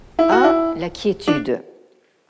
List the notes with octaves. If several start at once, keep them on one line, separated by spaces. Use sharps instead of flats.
E4
F#4
E4
D4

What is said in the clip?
à la quiétude.